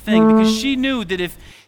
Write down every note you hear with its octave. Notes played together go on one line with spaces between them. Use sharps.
A3